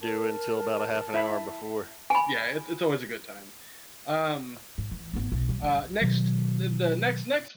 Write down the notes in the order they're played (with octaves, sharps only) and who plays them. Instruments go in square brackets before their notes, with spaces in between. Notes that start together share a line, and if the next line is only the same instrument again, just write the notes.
[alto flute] A#4 [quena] A5
[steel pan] E4 E5 B5
[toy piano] G#5 B5
[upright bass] G#2
E3
G#1 B3
B1
G3
G2
[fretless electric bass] B2 D#3 F#3